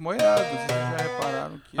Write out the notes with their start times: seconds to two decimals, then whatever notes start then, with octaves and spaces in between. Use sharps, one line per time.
0.19 D#4
0.37 A#3
0.69 B2
0.99 B3
1.22 A#3